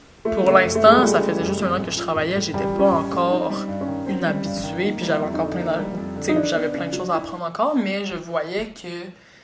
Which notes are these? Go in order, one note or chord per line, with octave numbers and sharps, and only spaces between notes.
F3 A3
C#3
A3
F#1
A3
F2 G#3
F3 G3
G#3
C#3
F#1
F2
A1
F3
A1
A2
A1 G3
F3
C#4
A1
A2
C4 D#4
G3
G2
C#4
D#3
C4
G3
G2
D#3
A#3 D#4
G3
E4
F2
D#4
D3
A#3
G3
F2
D3
D#4
D4 E4
B3
C#3
F#3
E4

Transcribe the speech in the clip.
Pour l'instant, ça faisait juste un an que je travaillais, j'étais pas encore une habituée, puis j'avais encore plein j'avais plein de choses à apprendre encore, mais je voyais que